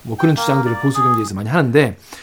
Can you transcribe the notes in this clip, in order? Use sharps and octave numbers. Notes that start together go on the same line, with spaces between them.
G5
A#3
D5
G#4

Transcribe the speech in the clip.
뭐 그런 주장들을 보수 경제에서 많이 하는데